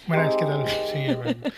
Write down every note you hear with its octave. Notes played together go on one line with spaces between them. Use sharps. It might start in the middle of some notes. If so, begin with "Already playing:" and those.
G#3 C4 D#4 G4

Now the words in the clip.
Buenas, ¿qué tal? Sí, me